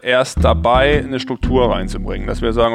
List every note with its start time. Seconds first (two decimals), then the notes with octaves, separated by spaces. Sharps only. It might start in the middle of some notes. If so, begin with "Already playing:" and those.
0.37 D#2 E3
0.74 A1
0.93 C4
1.43 D1 B3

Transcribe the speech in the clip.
äh, erst dabei, eine Struktur reinzubringen, dass wir sagen,